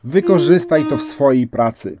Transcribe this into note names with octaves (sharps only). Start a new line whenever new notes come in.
F4
D#4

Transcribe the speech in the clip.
Wykorzystaj to w swojej pracy.